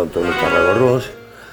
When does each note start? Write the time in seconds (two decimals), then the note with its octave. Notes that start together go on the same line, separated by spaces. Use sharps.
0.22 F3
0.29 F#4
0.37 B3
0.44 C#4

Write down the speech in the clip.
Antonio Tarragorros.